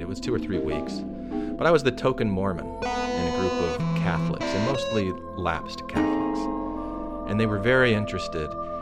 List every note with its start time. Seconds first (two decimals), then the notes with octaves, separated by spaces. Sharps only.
0.25 A#3 D#4
0.53 C#4 E4 G4 A#4 D#5
0.69 F#4 D5 E5 G#5 D6
0.86 G3 D4
1.30 B3 D#4 G#4 G5
2.83 B4 F#5
3.79 E3
4.41 E4 D5
4.75 C#5
5.95 A#3 C4 D#4 G#4 A4 A#5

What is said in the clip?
It was two or three weeks. But I was the token Mormon in a group of Catholics, and mostly lapsed Catholics. And they were very interested